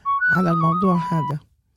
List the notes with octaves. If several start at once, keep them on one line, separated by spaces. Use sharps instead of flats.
C#6
F#6
E6
D#6
C#6
D#6
C#6
B5